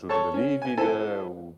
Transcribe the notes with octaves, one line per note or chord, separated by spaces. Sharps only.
A4 C#5 A5 C#6
C#4
G#5
C4 E4 A4 G#5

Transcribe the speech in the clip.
juros da dívida, o